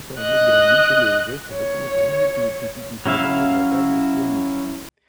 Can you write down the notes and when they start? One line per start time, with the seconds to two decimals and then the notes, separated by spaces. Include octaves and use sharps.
0.20 D#5 F#6
1.53 C#5
3.06 F#3 C#4 E4 E5 F5